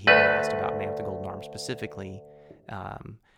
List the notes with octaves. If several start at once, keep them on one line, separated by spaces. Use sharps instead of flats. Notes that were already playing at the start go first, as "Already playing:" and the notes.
D2 A3 B4